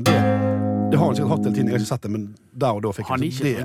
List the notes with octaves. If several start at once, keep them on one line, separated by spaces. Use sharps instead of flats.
G#2 C4